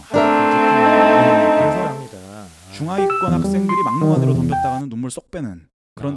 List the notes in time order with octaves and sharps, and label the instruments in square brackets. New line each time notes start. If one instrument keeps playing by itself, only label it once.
[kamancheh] A3 C4 [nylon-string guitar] D4 A#4 E5
[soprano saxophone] D#4
[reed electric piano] G4
E6
E2
G3
C6
D#3
C3
E2
G5